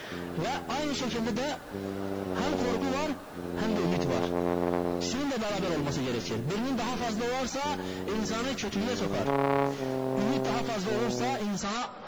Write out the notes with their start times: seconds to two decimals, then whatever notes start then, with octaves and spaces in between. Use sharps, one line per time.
0.12 F2
0.65 E2
1.72 G2
2.26 F#2
3.34 F2
5.49 E2
6.03 F2
7.64 F#2
8.72 G2
9.25 C#3
9.79 C3
10.87 B2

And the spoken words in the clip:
Ve aynı şekilde de hem korku var hem de ümit var. İkisinin de beraber olması gerekir. Birinin daha fazla varsa insanı kötülüğe sokar. Ümit daha fazla olursa insana